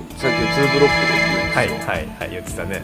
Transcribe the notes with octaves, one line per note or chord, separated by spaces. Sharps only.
E3 E4 D5 G#5 C7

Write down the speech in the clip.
最近2ブロックでって言うんですよ、はいはいはい言ってたね。